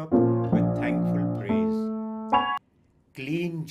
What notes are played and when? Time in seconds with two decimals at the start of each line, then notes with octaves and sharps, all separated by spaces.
0.12 A#2 F3 C#4 F4
0.52 A#1
1.49 A3
2.32 F#5 G#5 B5 C#6 G#6 F7